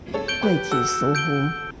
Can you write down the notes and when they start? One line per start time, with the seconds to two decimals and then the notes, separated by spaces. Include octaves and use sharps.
0.14 A4 C#5
0.28 G6 D7 G7
0.43 G4 B4
0.71 F#4 A4 E6
1.15 G6 D7 G7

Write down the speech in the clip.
过去师父